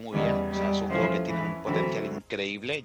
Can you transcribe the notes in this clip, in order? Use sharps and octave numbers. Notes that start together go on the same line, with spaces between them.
E2 C#3 E3 G3 G#3 C#4
G3
E3 F3 A3 C#4
E3
D2 D3 E3 F#3 A3 C4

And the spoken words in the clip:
muy bien. O sea, es un juego que tiene un potencial increíble.